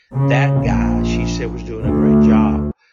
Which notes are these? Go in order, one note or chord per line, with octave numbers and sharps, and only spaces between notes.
C#3
A#1
D2